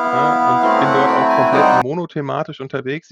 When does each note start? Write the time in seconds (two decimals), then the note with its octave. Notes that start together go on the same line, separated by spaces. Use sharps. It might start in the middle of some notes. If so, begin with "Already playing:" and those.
Already playing: B3 E4 F5
0.62 F#3 A3 C4 E4 F5
0.84 F#5
1.07 G5
1.29 G#5
1.51 G3 C4 D#4 F#4 G5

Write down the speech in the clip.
Ja, und bin dort auch komplett monothematisch unterwegs.